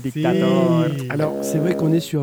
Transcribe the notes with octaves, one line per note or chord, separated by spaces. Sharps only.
E3
C#2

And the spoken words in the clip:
dictateur. Alors c'est vrai qu'on est sur